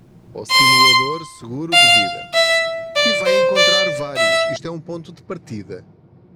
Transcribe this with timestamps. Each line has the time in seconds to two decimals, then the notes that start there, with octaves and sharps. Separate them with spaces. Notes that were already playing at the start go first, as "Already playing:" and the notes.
0.51 C6
1.73 F5
2.34 E5
2.96 D5
3.26 C5
3.56 D5
4.17 E5